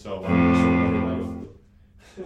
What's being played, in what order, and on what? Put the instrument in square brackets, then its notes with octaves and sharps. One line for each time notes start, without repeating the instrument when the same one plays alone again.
[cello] F2 A2